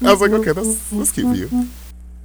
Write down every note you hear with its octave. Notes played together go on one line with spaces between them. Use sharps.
B3
G#3
A3
A3
G#3
B3
B3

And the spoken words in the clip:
I was like, okay, that's that's cute for you.